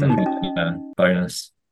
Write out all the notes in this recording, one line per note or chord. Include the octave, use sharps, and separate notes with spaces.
D#4
D#5
C#4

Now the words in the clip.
definitely mm. a bonus.